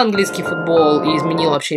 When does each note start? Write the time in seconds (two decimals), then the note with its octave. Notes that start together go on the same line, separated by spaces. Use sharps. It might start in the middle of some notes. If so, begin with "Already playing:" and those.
0.14 D#2 D3 F3 G#3 F6
0.46 F6
0.77 D#6
1.07 C6
1.38 A#5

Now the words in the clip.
английский футбол и изменила вообще